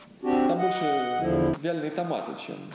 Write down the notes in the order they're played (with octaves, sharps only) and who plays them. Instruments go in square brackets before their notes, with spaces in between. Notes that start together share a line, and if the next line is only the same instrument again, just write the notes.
[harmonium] C4 D4 F#4 G4
D#5 F#5
E2 D3 F3 E4